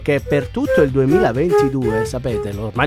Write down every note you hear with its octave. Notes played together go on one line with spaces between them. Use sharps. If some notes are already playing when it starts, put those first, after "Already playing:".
B4
C5
F#4
G#4
G#4
A4
G#4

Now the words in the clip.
che per tutto il 2022, sapete, ormai